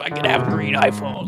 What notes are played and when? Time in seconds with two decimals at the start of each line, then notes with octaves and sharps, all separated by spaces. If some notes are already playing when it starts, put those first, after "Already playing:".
0.11 D3
0.23 C3
0.36 B2
0.48 G#2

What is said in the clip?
I could have a green iPhone.